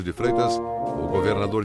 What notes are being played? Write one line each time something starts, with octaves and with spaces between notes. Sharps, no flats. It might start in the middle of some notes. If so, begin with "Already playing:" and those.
A#2 A#3 F4
D2 C3 A#3
A#4